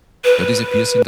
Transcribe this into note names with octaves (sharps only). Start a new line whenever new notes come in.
B4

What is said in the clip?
Ja, diese Peers sind